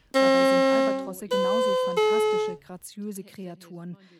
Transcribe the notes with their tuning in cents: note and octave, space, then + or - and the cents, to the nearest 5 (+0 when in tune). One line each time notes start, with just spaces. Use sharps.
C4 +40
C5 -45
A4 -45